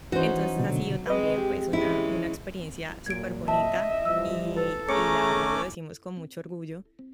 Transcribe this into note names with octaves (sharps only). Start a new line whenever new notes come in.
E3 C#4 D#4 F#4 C5
B2 D3 F#3
G#3 C4 B4 D#5
G4
E3 G#3 C#4 E4
A#2 F#3 G#6 D7
D#5 E5 A5
E3 F3 G3 E6
A4 B4
A3 C#4 G#4 C#5 A#5 D6 C#7